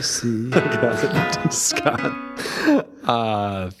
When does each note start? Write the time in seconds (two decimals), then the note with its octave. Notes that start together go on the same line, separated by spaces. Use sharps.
0.52 A2 F#3 G#3 A3 B3 A4
1.15 G#2 G#3 B3 F4 B4
1.71 D#4 F4
1.98 B3 C#4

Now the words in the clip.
see. I got it. Scott. Uh,